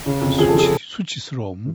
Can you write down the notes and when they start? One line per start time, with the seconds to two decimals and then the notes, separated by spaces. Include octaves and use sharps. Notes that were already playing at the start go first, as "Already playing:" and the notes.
0.06 C#3
0.21 F2
0.38 F3 G#4
0.49 A4
0.54 F3
0.59 G#4